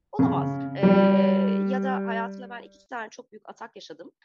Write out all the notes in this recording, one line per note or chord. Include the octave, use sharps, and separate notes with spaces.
C#3
G3